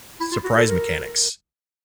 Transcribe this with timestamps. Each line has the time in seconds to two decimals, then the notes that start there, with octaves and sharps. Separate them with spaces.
0.20 E4
0.32 F4
0.44 F#4
0.57 A4
0.68 A#4